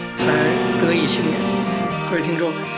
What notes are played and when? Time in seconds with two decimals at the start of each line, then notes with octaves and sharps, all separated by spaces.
0.19 B2 G3 A3 A#3